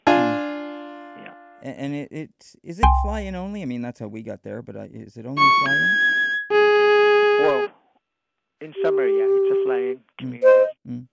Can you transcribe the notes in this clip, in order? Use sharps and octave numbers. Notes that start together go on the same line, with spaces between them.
D4 F4 G#5
C2 G5 G#5 C6
C#6
G#6
G#4
G4
C5 D#5